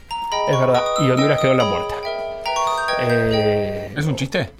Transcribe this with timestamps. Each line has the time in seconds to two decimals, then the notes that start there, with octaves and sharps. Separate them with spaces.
0.11 A#5
0.32 G#4 D#5 G5 B5
0.53 C#6
0.74 B4 D#5 G5 D#6
0.86 D#6
0.96 E6
1.17 A#4 D#5 G5 E6
1.38 D#6
1.60 G#4 C#5 G5 B5
2.03 A#4 E5 G5
2.46 B4 E5 G5 A#5
2.56 C#6
2.67 D#6
2.78 G6
2.88 B4 D#5 G5 G#6
3.10 G6
3.31 G#4 D#5 G5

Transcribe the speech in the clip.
Es verdad. Y Honduras quedó en la puerta. Eh, ¿Es un chiste?